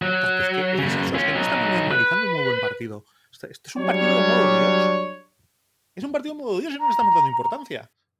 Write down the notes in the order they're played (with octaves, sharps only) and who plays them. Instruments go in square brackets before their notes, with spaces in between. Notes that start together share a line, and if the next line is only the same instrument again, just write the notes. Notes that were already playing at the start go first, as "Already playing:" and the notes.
[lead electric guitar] F#3
F#2 C#3
C#4 F4
F#3 D#4
B4
[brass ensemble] F#3 G3 D4 C#5
[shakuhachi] A#5